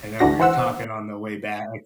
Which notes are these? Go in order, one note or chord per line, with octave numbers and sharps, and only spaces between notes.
D2 E3 D4 F#4 A#6
E3 C5 F#5 E6